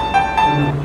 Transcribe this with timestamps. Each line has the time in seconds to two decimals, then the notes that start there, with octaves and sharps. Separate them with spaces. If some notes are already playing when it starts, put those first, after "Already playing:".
Already playing: F1 A5
0.14 G5
0.37 A5